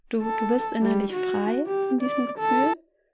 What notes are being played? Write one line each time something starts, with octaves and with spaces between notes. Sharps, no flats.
A4
G3
F#4
G4
D5
A4